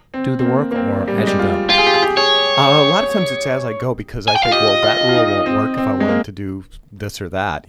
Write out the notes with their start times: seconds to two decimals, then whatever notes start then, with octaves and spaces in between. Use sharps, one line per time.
0.14 C4
0.39 C4
0.45 A#3
0.72 A#3
0.76 C4
1.08 G3
1.18 G#3
1.27 G3
1.39 F4
1.70 F4 G4
1.78 G#4
1.86 G4
1.94 G#4
2.03 G4
2.17 G#4 C#5
4.28 G#5
4.36 G5
4.43 F4 F5
4.52 G4 D#5
4.83 F4
5.09 F4
5.15 D#4
5.46 C4
5.78 C4
6.00 G#3
6.08 A#3